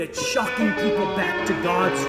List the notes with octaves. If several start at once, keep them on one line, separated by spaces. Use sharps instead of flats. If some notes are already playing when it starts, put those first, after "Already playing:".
B4
B3
D4
G#4
F#3
F4
G#2
A#3
C3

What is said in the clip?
at shocking people back to God's